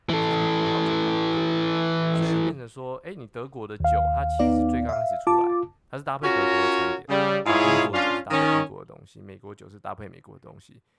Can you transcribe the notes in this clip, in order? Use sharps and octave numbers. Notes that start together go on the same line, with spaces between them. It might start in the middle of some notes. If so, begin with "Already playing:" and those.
E3 A4
D#2 F5
B3 D#4 D5
E5 F5
F4 A5 D6
C#4 F4 F#4 A#4 C#5
C#3 G3
G#2 E4 F4 G#4 C#5
C#4 D4 F4
D#3 C#4